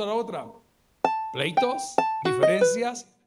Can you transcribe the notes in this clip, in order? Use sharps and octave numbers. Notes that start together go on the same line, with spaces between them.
A5
G5
A5
F#4
D#5
B4